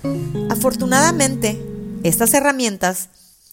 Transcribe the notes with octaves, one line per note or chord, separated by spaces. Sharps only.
D#3 C#4 C#5
F4
C3
C3 G#3 G#4
A#3
A#3
F#3
C#3 A#3 A#4
A#3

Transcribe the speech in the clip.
Afortunadamente, estas herramientas